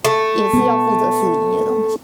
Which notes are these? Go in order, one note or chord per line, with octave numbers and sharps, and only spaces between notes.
A3
B3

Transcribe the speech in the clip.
也是要负责试营业的东西。